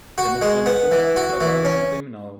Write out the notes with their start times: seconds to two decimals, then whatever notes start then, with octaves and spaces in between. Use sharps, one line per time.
0.18 F#4
0.41 G#3
0.66 B3
0.92 E3
1.16 F#4
1.41 E3
1.65 C#4